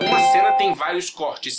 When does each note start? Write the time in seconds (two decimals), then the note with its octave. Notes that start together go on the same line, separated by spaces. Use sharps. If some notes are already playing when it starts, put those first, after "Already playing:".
0.01 G5
0.06 C6
0.12 C5